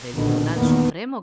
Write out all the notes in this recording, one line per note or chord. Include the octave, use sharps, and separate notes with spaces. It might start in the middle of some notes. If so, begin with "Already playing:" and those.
A#1 B2 D3 D#3
E2 D#3 A#3 B3